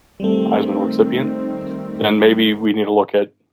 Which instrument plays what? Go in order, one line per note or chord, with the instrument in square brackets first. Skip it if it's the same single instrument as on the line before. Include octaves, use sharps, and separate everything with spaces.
[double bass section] D#3 C4 [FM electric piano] G3 A3